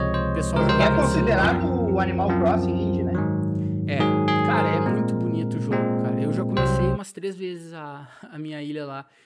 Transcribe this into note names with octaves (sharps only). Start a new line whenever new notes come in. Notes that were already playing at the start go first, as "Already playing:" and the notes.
Already playing: C#2 C3 F3 G#3 C4 C#5 D#5
C5
C#2 C3 F3 G#3 C4 A#4
C5
A#4
F#2 F3 C4
F#2 F3 C4
G#2 D#3 F#3
G#2 D#3 F#3 G#4
G#4
C5
A#4
A#2 G#3 C4
A#2 G#3 C4
C2 C3 F#3 C4 C5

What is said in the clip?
O pessoal jogava que é considerado o Animal Crossing indie, né? É. Cara, é muito bonito o jogo, cara. Eu já comecei umas três vezes a, a minha ilha lá.